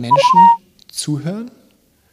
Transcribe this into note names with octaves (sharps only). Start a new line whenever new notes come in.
B5
C#5
B5
C6
A#5